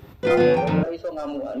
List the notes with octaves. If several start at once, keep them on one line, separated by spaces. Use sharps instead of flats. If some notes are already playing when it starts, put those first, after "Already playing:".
F4 G4 B4
D3 B3
E2 G5
F2 A#2 D#3